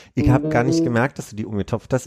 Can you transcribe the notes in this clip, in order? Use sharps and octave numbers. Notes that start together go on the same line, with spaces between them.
D3
D#3
E3